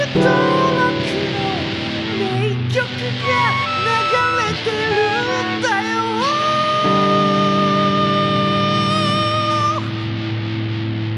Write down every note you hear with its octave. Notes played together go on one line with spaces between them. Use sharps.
D3 F#3 E4 G4 G#4 B4
C#6
E6
G#5
F#4
D3 G3